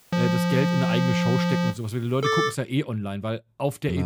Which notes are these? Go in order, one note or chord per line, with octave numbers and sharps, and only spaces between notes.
F3
A4 D6 A6